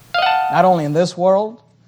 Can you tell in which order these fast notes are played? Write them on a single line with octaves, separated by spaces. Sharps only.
F5 D#5 F#5 A5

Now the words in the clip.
not only in this world,